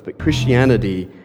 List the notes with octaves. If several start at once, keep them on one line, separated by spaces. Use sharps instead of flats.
E1 A3